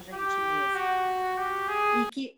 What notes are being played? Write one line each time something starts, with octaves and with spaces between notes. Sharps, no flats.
G4
F#4
G4
G#4